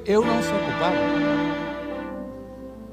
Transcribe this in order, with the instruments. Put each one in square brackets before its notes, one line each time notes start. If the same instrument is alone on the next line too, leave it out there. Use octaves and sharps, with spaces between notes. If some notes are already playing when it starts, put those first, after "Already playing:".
[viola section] E3 D4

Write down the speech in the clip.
Eu não sou culpado.